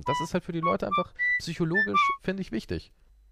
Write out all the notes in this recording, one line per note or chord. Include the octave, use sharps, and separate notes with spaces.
B5
C#6
D6
B6
A6
D6
C#6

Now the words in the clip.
Das ist halt für die Leute einfach psychologisch, finde ich, wichtig.